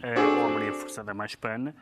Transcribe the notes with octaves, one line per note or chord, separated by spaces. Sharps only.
C4 D4 F#4 G#4 A4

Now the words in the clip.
É, ou a maioria reforçada mais PAN.